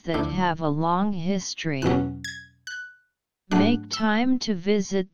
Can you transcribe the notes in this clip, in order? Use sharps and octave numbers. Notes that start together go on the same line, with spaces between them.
D2 D3 A3 E4 D6
E2 B2 F#3 C#4 F#6
G#6
F#6
G#2 F#3 A3 D4 F#6
E6